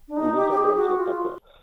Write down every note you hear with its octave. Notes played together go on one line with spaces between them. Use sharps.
D4
D#4
G4
G4
G#4
F#4
F4